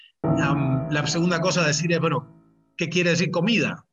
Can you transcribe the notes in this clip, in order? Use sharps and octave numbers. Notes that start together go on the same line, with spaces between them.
A1 D#2